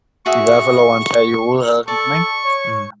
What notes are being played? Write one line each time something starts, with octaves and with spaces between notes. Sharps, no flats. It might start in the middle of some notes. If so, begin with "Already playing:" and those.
F#4 G#4 E5 C#6
A4 D5 C#6
C#5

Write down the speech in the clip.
I hvert fald over en periode havde vi dem, ikke? Mm.